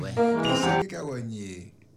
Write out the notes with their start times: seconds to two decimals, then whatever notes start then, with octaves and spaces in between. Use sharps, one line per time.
0.17 A#3
0.31 E3 G#3
0.45 C4 F7
0.63 E2 G4 F#5 G5